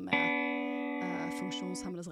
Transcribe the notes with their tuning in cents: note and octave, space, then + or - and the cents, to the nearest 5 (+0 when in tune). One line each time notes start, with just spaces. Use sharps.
B3 +0 D4 -35